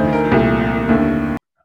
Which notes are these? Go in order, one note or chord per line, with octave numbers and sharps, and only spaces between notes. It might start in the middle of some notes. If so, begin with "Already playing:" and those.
Already playing: D2 D3 A3 D#4 C5
A#4
C2 A#2 A3
D#2 D3 A3